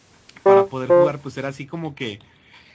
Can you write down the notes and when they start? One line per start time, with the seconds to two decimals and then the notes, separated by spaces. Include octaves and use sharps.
0.46 G3
0.90 F3